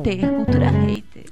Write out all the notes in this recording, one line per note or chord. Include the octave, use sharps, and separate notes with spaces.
C#4
F#2 C#3 B3
G#3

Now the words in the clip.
hater, cultura hater.